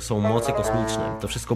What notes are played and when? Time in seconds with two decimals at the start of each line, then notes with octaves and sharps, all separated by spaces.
0.24 A3
0.34 A#2
0.44 C#3
0.54 G#3
0.64 A2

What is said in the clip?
są moce kosmiczne. To wszystko